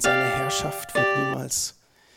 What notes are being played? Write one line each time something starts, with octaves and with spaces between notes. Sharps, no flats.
G4 D5 F5
G4 D5